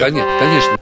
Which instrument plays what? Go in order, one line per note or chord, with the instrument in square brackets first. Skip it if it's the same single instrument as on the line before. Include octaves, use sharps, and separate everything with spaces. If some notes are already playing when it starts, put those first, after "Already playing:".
[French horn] G3 [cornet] C5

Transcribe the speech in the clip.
Конечно, конечно.